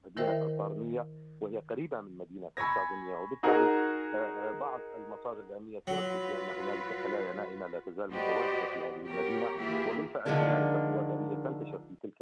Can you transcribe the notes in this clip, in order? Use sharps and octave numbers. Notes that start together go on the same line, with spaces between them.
D#3 E4 A#4 C5 E5 G5
G#5 B5 C#6 E6 G#6 A#6
D#4 F#4 G#4 A#4 F#5
F#3 F4 F#4 B4
F#4 G4 B4 C5 D5 D#5
B3 F#4 G4 A#4 C#5
E3 A#3 F4 G4 G#4 E5
D3 D#3 F3 G#3 A#3 D4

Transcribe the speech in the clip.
مدينة الطارمية وهي قريبة من مدينة الكاظمية وبالتالي بعض المصادر الأمنية تؤكد بأن هنالك خلايا نائمة لا تزال متواجدة في هذه المدينة وبالفعل هنالك قوات أمنية تنتشر في تلك